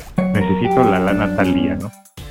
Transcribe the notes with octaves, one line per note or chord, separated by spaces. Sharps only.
F#3 C#5
A#4
F#3 G4
C#4
G2 D4
C#4
G2